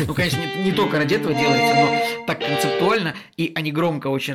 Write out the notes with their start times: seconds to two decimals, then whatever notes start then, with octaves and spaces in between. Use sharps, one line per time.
0.34 G4
0.73 D3
1.33 A#3 F5 C7
2.42 G4 A#4 D5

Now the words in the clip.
Ну, конечно, не, не только ради этого делается, но так концептуально, и они громко очень